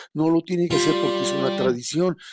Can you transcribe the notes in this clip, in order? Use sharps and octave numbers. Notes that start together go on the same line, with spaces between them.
G3 F4